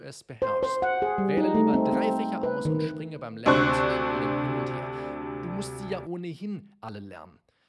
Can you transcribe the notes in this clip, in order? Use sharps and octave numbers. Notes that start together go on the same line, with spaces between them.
C5
C5
F#5
G#4
G3
D#4
A3
C4
C4
B4
D#3
D2 C3 D4 C5 C#6 F#6